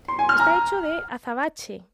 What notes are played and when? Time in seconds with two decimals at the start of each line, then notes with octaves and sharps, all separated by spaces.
0.08 C6
0.19 G#5
0.29 F6
0.39 A#5